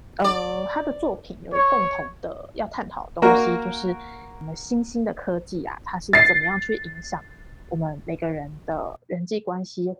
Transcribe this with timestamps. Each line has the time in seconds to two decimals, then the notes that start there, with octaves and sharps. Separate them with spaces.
0.24 D5
1.52 C#5
3.22 A#3 F#4 A#4
6.13 A6 C7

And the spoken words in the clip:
呃，他的作品有共同的要探讨的东西，就是。我们新兴的科技啊，它是怎么样去影响我们每个人的人际关系？